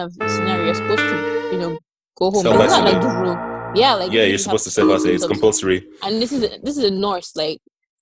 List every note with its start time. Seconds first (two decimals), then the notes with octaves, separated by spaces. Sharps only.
0.21 G#2 A4
0.98 D4 A#4
2.51 A#1 A#4
4.81 D#4 F#4 A4 B5 C#6 D6